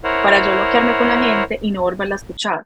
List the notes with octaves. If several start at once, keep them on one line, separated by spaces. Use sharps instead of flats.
E4 A#4 C5 C#5 F#5